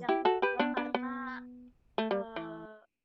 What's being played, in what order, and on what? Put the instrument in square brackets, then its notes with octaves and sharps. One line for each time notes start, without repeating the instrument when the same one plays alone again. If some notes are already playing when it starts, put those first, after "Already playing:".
[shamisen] E4 G4
F#4 A4
G4 B4
B3 D4
B3 D4
B3
A3
G3
E3